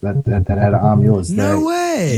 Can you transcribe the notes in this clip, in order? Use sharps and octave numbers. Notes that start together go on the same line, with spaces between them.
C#3
A#2
F#2
F#2
A#2
A#2
C#3
C3